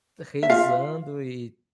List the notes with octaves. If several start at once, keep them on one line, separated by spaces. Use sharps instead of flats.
E5
F4 F5